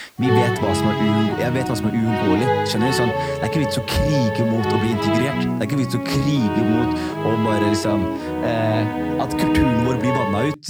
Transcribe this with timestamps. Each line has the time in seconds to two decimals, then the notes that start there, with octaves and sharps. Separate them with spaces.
0.23 A2 F#3 F#4 A4
0.59 F#2 C#3 G#3 E4 G#4
0.96 A2 F#3
1.33 F#2 D#3 F#3 D#4 F#4
1.69 E2 C#3 G#3
2.05 B2 F#3 D#4 F#4
2.42 G#2 D#3 G#3 G#4 B4
2.77 E2 B2 F#3 F#4 A4
3.14 E2 C#3 E3 G#3 A4 C#5
3.51 F#2 D#3 G#3
3.87 A2 E3 G#3 A4 C#5
4.24 A2 G#3
4.59 G#2 D#3 G#3 F#4 A4
4.95 G#2 D#3 G#3 E4 G#4
5.32 B2 F#3 B3
5.69 B2 F#3 C#4
6.04 F#2 E3 G#3
6.41 F#2 E3 G#3 D#4 F#4
6.77 E2 B2 F#3
7.13 G#2 D#3 G#3 E4 G#4
7.49 F#2 D#3 F#3
7.85 E2 B2 G#3 C#4 E4
8.22 E2 D#3 F#3 B3 D#4
8.59 A2 F#3
8.95 E2 C#3 G#3
9.31 E2 D#3 G#3 B3 D#4
9.68 E2 C#3 G#3
10.03 F#2 C#3 G#3 A4 C#5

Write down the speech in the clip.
vi vet hva som er jeg vet hva som er uunngåelig. Skjønner du? Sånn, det er ikke vits å krige mot å bli integrert. Det er ikke vits å krige mot å bare liksom eh, At kulturen vår blir vanna ut.